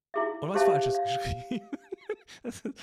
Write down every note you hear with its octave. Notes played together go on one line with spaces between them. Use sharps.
E4 G#4 E5
G4 G#4 C5 E5 F5 A5
F5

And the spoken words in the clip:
und was Falsches geschrieben. das,